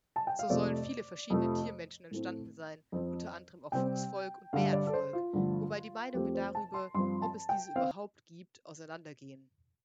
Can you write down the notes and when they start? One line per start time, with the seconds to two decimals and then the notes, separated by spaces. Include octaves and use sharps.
0.16 A5
0.27 G5
0.39 F5
0.50 F2 C3 A3 C4 D5
1.30 F2 C3 F3 A3
2.11 A2 A3 C4
2.92 F2 F3 C4
3.72 C3 G3 C4 G5
4.53 G2 D3 G3 F5
4.73 D5
4.87 A4
4.93 C5
5.13 F4
5.33 G2 D3 F3 A3
6.14 F2 F3 A3 C4 G4
6.35 C5
6.55 A5
6.74 C6
6.94 G2 F3 C4 C6
7.22 A5
7.49 G5
7.76 C4 F5